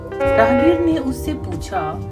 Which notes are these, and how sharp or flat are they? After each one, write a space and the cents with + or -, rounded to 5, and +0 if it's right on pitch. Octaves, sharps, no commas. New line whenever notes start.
C#4 -15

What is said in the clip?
राहगीर ने उससे पूछा,